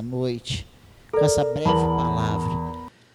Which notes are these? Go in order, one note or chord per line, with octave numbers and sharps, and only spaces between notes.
A4 A#4 D5
E2 B3 A#4 A5 B5 F#7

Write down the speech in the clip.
noite, com essa breve palavra,